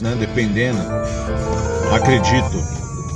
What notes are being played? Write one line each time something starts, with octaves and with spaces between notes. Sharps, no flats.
A2
A2
D5
A2 C5
A4
A#4
A2 C5
G5
A5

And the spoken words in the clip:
né? Dependendo. Acredito.